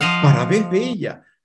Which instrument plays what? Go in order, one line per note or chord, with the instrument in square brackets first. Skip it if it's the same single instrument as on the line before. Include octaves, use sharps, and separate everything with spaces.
[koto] F3 D#5 F5 F#5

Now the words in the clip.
para desde ella